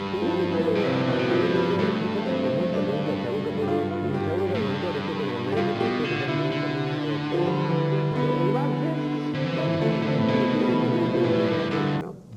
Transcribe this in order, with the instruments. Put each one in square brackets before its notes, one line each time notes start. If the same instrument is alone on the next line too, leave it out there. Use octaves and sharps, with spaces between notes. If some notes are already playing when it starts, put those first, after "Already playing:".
Already playing: [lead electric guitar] G2 [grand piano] G3
[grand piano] F3
E3
[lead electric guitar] A2
[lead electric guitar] G2 [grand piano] C3
[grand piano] B2
[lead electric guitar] A2
[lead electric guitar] G2 [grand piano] F3
[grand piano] G3
[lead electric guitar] G2 [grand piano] A3
[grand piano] C4
D4
G4
F4
F4
G4
G4
[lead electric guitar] A2
G2
[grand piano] G4
[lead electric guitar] G2 [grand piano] F4
[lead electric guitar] A2
[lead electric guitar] B2 [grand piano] G4
[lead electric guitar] D3 [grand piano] F4
[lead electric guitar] D3 [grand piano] E4
[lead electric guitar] D3
[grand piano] F3
G3
E3
G3
B3
[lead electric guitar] D3 [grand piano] C4
[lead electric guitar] E3
[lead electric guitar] D3 [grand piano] E4
[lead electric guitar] E3
[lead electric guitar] D3 [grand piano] A3
[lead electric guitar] E3
[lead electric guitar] D3 [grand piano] C4
[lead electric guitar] A2 [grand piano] B3
[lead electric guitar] B2 [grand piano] A3
[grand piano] G3
F3
F3
[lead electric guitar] A2 [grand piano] E3
[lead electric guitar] G2
[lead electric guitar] G2 [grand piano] D3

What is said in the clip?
Pero yo recuerdo haberle oído decir cosas como esta, por ejemplo, a Chabuca, porque Chabuca, con todo el respeto que me merece, pero usted lo sabe muy bien, también era doctora, ¿no? El vals es dos puntos. Un, decreto. no sé, ¿no?